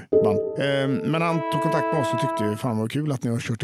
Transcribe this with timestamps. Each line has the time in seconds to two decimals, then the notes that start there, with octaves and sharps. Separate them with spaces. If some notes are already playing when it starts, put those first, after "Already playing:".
0.12 A4 D#5
1.30 E4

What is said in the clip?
band. Men han tog kontakt med oss och tyckte fan vad kul att ni har kört